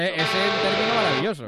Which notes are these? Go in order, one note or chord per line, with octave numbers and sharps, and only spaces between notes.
G3 A3